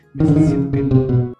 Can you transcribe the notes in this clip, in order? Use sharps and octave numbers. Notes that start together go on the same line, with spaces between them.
D#3
D3
D#3
C#3
C#3
C3
B2